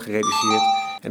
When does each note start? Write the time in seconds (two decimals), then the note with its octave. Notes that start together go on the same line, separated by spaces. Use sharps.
0.23 D6
0.32 A5
0.41 D#6
0.51 G5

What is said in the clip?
gereduceerd en